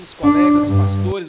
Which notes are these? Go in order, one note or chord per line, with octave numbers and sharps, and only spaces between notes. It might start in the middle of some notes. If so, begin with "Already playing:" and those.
D4
G2